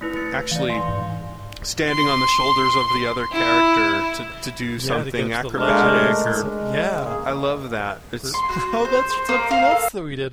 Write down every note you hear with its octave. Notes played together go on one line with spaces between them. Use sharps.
A3 E4 B4
A6 C#7
E3 D5 F5
F5 G#5 C6
G#2
C6
E4
G#3 A3 D4 A#4
G#3
C#3
A#3 G#4
C6
F#4
C5
C5
A#3
F5
A4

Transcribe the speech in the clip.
actually standing on the shoulders of the other character to, to do Yeah, something go to acrobatic or yeah. I love that. It's oh, that's something else that we did.